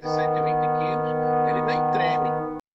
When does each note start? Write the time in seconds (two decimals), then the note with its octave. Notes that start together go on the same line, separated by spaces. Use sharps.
0.02 D#3 B3